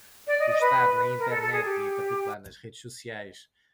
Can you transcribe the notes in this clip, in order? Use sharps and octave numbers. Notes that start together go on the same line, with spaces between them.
D5
D#5
D#5
B4
A#4
A4
A4
G#4
G4